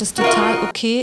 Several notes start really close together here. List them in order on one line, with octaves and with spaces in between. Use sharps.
F#4 A#4 F4 D#5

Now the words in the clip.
es total okay